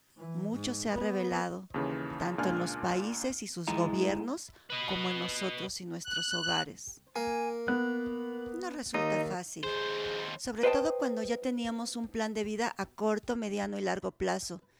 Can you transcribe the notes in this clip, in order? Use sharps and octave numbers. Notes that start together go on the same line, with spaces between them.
E3
G#2
B3
D#2 C#3 E3
C#2 A#2 D4 F4 G#5 F6
G#2 G#3 E4 D#5 A#5
B4 D#5
F#6
A#3 G#5
B3 F#6
D#2 D#4 D#5
D#2 G#4 C5
B4 C5 D#5 E5 G5 A5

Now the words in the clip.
Mucho se ha revelado, tanto en los países y sus gobiernos como en nosotros y nuestros hogares. No resulta fácil, sobre todo cuando ya teníamos un plan de vida a corto, mediano y largo plazo,